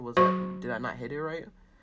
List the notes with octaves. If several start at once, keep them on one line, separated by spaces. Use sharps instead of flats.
F#3 F#4 C5 C#6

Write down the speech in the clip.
Was I, did I not hit it right?